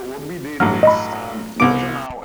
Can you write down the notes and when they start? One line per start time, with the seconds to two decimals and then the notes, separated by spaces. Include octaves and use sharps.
0.60 A1 G2 F#3 F6
0.83 D#5 B5
1.60 C2 B3 D6 D7